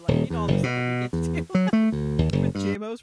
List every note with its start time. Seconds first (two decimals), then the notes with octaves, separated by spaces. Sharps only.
0.08 D#1
0.30 E2
0.48 F#1
0.63 B2
1.13 E2
1.55 F#3
1.73 A3
1.92 D2
2.18 D#2
2.33 F#1
2.55 G2